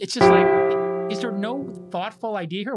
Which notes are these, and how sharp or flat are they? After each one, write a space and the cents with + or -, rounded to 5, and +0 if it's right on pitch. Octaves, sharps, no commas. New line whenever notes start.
F3 +45 E4 +0 G4 +5